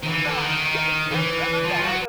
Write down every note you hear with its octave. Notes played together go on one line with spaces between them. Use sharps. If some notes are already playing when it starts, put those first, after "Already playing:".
D#3
E3
D3
D#3
E3
F3
F#3